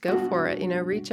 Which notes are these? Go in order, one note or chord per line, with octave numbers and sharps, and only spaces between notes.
G2 B2 F#4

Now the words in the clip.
go for it. You know, reach